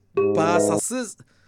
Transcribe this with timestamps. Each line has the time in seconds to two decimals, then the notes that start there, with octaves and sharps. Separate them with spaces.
0.17 G#2 G4
0.54 B4 E5